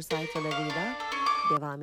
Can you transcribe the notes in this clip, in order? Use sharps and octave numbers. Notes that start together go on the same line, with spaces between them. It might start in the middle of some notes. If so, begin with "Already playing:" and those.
A#4
C#6
F5
D4
A4
C#4
D6